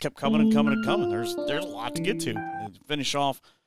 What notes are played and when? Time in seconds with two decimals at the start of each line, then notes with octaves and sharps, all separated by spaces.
0.25 A3
0.67 F6
0.87 F4
1.38 D4
1.95 E3
2.36 G5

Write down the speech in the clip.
kept coming and coming and coming. There's there's a lot to get to. And finish off